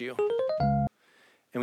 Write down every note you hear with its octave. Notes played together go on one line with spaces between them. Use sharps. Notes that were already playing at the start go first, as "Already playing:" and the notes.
G#4
A#4
C5
D#5
C#2 C#3 G#3 F5